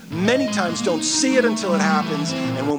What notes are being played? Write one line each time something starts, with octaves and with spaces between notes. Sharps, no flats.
A2
D#5
G#3
A#3
D#4
D#4
A3
G3
A3
E3
C4
A#2